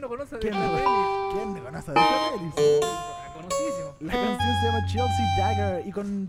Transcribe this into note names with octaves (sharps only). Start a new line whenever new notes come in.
G4
B5
D#4 E4 A#4 G#5 C6
D3
F4
C#5
B3
F#2 G#5
G5